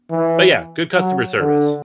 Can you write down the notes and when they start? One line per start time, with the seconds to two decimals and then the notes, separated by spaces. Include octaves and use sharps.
0.11 E3
0.96 F#3
1.39 D3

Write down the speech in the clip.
but yeah, good customer service.